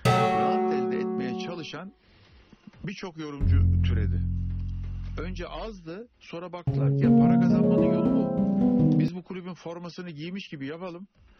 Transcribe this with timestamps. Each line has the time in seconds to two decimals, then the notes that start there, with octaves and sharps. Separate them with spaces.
0.05 F#3 A3 G4
3.41 F1 F3
6.67 C#3
7.04 A#3
7.24 F3
7.50 G#3
7.63 C#5
7.78 E4
8.05 C4
8.37 G3
8.61 B3
8.79 D#3